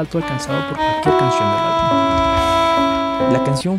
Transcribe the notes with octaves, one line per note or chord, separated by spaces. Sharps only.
D4
C#4
D#4
E4 F#4
C#4
C#4
C4